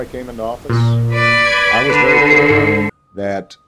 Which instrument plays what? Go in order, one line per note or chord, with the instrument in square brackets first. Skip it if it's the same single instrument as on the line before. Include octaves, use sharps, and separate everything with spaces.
[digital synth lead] A#2
[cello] B4 D5
[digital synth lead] G#6
[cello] D3 [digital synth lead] B4
[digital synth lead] G#2